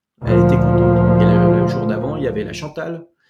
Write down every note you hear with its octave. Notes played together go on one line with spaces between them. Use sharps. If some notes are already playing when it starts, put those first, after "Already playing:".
D2 A#2 F3